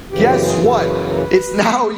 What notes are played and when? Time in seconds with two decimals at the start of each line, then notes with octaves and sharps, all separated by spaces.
0.11 F#2 C#3 E3 G4
0.29 G4
0.47 G#4
0.64 A4
0.82 B4
1.10 A#4
1.17 B4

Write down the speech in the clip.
Guess what? It's now